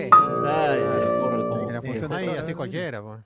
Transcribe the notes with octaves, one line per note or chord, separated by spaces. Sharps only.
A#1 D5 D#6